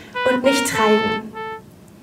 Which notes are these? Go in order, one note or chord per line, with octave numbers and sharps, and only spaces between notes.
B4
A#4
A4
A4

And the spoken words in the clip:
und nicht treiben.